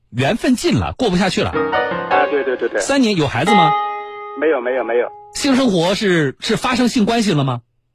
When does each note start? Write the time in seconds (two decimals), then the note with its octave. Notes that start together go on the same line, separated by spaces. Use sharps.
1.53 F#2 D#3 A#4 D#6
1.72 B4 D5 D#5 F#5 A#5
1.91 F3
2.11 G4 C5 C#5 G#5
3.47 G#4 D#5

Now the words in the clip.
缘分尽了，过不下去了。啊，对对对对。三年有孩子吗？没有没有没有。性生活是是发生性关系了吗？